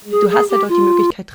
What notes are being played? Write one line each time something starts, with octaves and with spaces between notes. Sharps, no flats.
G#4
G#4
G4
F4